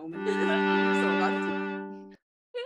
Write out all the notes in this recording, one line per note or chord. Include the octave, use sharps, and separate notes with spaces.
G3 D4